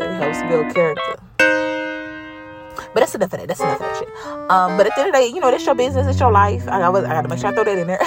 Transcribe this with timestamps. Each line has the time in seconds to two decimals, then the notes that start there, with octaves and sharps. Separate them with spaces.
0.01 E4
0.21 B3 D4 D#4 F4 B4
0.76 C#5
0.97 C5 E5 C#6
1.39 D#4 C5 F#6 G6 C#7 E7
3.60 C4 G#4 A4 C#5 C6
3.81 G4 A4 D#5 A#5
4.04 A4
4.24 D4
4.67 D#4 A4 G5 C6
4.89 D#5 F5 F#5 G#5 D#6
5.37 E4
5.86 F#2
6.62 B2
7.45 D5